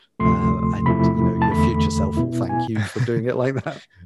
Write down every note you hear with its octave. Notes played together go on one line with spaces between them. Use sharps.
D2 C3 F3 A3 C6
E2 C3 F3 A3 E4 B5
A5
E2 D3 A3 B5
B2 B3 E4
G#5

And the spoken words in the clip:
Uh, and you know your future self will thank you for doing it like that.